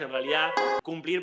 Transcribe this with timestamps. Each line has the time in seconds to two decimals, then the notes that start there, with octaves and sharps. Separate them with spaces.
0.09 C5
0.25 B4 C#5
0.57 G#4 C5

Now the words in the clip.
en realidad cumplir